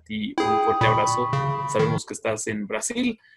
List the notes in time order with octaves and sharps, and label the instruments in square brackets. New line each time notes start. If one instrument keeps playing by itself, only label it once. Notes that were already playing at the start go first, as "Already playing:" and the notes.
[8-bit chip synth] E4 G#4 [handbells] G5 D#6
[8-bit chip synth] A#2 [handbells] B5 C#6
[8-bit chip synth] C#3
D#3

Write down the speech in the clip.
ti un fuerte abrazo. Sabemos que estás en Brasil